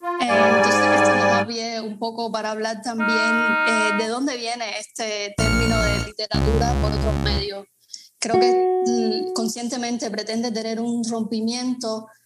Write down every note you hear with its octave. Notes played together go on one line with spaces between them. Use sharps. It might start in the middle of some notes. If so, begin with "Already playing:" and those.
F4
G#2 G3 D5 G#5
D#4 F6
A#1 F6 C#7
C#2
F#4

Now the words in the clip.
Eh, entonces, esto nos da pie un poco para hablar también eh, de dónde viene este término de literatura por otros medios. Creo que mm, conscientemente pretende tener un rompimiento